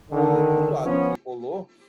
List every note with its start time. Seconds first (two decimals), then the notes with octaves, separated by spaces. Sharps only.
0.11 D3 D#3
0.84 F3 B3 C#4